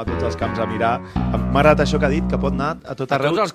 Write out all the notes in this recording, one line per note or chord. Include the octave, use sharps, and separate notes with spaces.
E2
F#2
B1